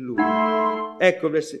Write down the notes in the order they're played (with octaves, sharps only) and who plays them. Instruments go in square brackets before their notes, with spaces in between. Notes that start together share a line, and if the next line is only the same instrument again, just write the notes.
[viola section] A3 C6 [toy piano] D#4 F#5 [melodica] E4